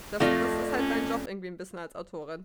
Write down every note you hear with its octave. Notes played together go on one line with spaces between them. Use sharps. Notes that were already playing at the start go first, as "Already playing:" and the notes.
F2 A3 F4 D5 A#6
C#4